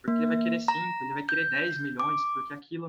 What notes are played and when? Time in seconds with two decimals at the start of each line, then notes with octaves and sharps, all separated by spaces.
0.08 A#3
0.68 A#5
1.29 G6
2.00 D6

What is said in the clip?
porque ele vai querer cinco, ele vai querer 10 milhões, porque aquilo